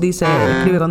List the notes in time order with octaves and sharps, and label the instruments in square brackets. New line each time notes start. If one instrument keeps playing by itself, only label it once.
[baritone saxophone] E3 [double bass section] F3
[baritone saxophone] D3
C3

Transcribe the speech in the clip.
dice, escribe con